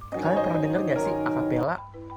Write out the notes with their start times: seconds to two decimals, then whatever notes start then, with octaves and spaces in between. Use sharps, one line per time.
0.12 D#3 F#3 C#4 D#5
0.25 C#5
0.36 C5 D#5
0.54 C5 D#5
0.95 D#3 F#3 C#4 A#4 C#5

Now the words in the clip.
kalian pernah denger nggak sih akapela